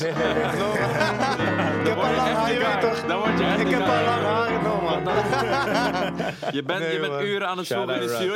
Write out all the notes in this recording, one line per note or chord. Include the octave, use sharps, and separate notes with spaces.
D#2 D#3 D#4
B3
A#3
C#2 B2 A#3
G#3
B3
G#2 F3 C#4
C#4
A#3
B3
D#2 D#3 D#4
D#4
C#4
F#2 D#3 B3
A#3
A#3
D#2 C#3 F3 B3
C#4
C#4
G#2 D#3 D#4
F#3
A#3
C#2 C#3 F3 B3
C#4
F#4
C#2 B2 G#4
F#4
F4
D#2 C#3 F3 C#4